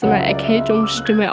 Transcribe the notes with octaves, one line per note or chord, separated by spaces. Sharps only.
C#2 C#3 F#3 C#4 F#5
E5
D5
E5
E5
D6
E6
F#6
G#6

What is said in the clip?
so einer Erkältungsstimme